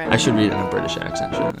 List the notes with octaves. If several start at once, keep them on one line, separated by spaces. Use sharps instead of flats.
D2 F3 A#3 D#4 A4 C#5
B1 G2 D#3 D#4 C#5 E5
A#4 B4 D#5 F#5 A#5 B5
E2 E5 G#5 C#6
E5 G5
A#1 C#4 E4 A#4 B4